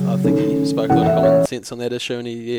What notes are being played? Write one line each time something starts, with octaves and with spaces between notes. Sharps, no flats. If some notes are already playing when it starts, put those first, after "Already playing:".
Already playing: C#3 F#3 C#4
D#3 A3 C#4
E3 A3 C#4 F#5
F#5
E5
C#5